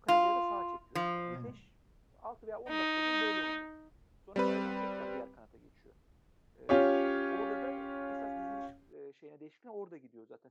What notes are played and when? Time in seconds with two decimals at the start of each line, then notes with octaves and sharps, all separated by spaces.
0.08 F4
0.95 F3
2.68 D#4
4.36 G3 C4 B4
6.69 C#4 F4 G4 C#5